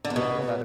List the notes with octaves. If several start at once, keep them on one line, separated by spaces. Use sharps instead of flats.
D3
E2
B2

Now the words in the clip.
andando de mão dada